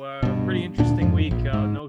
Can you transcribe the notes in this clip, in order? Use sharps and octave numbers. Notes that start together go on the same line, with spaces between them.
G2 B2
D2 A#2 D4
F2 G#2 F3
A#1
G#2